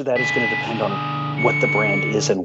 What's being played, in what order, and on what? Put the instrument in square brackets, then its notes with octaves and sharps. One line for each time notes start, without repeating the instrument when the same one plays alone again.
[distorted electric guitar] D3 G#4 [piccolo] B6
[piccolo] D#6
C#7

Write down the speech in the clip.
of that is going to depend on what the brand is and